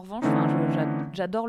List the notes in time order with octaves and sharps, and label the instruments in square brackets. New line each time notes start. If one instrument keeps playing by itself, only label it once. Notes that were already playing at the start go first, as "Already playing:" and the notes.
[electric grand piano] D3 E3 A3 C4 C#4 D#4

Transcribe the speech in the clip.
revanche, j'adore